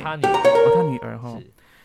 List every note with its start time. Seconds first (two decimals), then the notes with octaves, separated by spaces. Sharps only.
0.24 G4
0.34 A#5
0.45 C#5
0.55 A#4